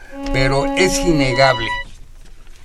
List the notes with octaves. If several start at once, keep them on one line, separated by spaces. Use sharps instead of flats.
C#4
B5